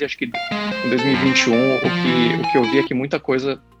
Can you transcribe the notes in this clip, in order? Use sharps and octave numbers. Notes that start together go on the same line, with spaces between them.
F5
G#3
C5
A4
F#2
C4
D5
F3
E3
G#5
E4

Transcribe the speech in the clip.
E acho que em 2021 o que o que eu vi é que muita coisa